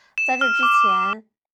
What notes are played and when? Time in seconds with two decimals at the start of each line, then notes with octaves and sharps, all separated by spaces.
0.18 E7
0.41 F6
0.63 D6
0.74 D6